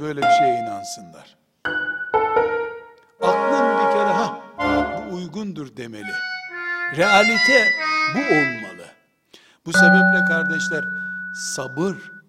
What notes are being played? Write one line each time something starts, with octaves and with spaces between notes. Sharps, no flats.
F5
F#6
A4
A#4
G#3 C#4 A#4
D2 G#2 D4 F5 C6
F#5
F4
F5
B5
D#4
E4
F#3 G5 F#6